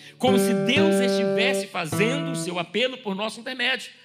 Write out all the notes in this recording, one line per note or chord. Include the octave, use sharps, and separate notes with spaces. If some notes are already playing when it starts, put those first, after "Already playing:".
G3
G3
E3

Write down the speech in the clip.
como se Deus estivesse fazendo o seu apelo por nosso intermédio.